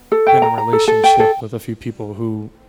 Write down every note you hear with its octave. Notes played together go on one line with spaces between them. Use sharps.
A4
G5
A#5
A#5
A4
A4
G5
A4